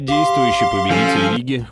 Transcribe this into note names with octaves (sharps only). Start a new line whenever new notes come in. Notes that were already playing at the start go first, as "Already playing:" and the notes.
G4 F5 C6
F3 C#4 A4 G#5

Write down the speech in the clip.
действующий победитель лиги